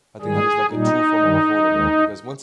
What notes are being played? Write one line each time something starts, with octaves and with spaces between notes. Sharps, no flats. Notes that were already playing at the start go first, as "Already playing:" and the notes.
G#2 D#3 G3 G#4
A#2 G3 D#4
G2 D#3 G3
D#2 D#3 G#3